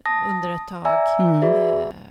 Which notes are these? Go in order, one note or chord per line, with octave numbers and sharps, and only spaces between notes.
A5 D#6 A#6
D5 E5 G#5 A#5 E6
F#4 G#4 B4 D5 E5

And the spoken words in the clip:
under ett tag. Mm. Eh,